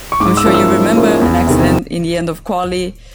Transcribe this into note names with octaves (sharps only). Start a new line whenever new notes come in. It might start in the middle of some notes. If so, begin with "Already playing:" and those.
C#6
G#2 D6
E6
F3 A#3 C#4 E4
E6
G#2
F3 A#3 C#4 E4
E2
C3 D#3